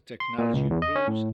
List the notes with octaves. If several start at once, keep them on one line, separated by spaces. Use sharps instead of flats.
C6
A#2
C#2
E2
D#5
C#4
A2